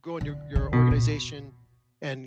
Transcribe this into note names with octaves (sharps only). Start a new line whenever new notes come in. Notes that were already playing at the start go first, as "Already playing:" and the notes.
D3
D3
B2
A#2